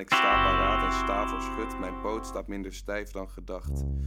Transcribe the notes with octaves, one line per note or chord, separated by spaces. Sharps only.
C4 E4 F#4 G4